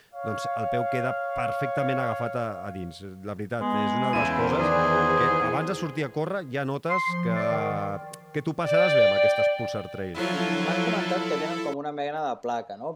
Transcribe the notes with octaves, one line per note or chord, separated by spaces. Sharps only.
C#5 F5
G#3 B3
E2 C#3 E4 D#7
A#4 C5
D#3 G#4 D5
C6
F3
D5
D#3
D5 G5
F3 F#3 E4 F4 A4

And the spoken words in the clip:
doncs el peu queda perfectament agafat a, a dins. La veritat, és una de les coses que abans de sortir a córrer ja notes que, que tu passaràs bé amb aquestes Pulsar Trail. I m'han comentat que tenen com una mena de placa, no?